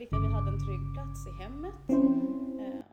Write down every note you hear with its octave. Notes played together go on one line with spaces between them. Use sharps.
G1 C#3 D6
C4 C#4 E4 C5